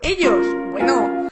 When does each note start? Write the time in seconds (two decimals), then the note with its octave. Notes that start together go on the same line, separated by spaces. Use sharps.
0.23 C#4 F4 A#4
0.80 C#4 F4 A#4 G#5
0.99 F5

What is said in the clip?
Ellos, bueno,